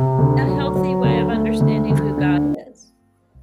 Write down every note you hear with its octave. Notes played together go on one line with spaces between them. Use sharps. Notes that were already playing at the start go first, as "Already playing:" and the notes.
Already playing: C3
D2
F#3
F#3
D2
A3
D2
D2
D3